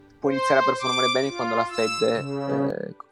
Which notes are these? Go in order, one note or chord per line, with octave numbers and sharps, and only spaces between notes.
C5
D6
F4
E6
C#3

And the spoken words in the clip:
può iniziare a performare bene quando la Fed eh,